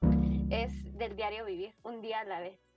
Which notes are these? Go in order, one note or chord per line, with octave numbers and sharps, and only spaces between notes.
C#2 E3 G3 A#3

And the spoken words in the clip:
es del diario vivir, un día a la vez,